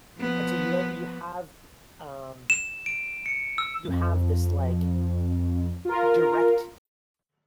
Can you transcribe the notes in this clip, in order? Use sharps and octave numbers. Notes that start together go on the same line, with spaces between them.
F3 B3
E7
D7
C#7
E6
F2
F4 A#4